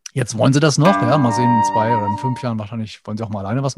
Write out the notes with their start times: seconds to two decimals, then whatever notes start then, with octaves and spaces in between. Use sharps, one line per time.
0.85 G2
1.28 A#5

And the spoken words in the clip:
Jetzt wollen sie das noch, ja. Mal sehen, in zwei oder in fünf Jahren wahrscheinlich wollen sie auch mal alleine was